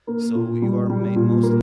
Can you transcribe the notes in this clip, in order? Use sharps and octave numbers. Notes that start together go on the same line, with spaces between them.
A#3
A#2
G3
G3
A#2
A#3